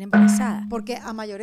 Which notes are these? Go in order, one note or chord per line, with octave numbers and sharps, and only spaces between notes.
G#3